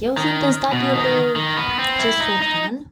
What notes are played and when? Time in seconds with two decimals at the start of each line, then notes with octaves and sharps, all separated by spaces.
0.18 D#3
0.73 B2
0.95 D#3
1.36 D#3
1.57 B3
1.79 C4
1.99 E4
2.20 D#4
2.42 D#4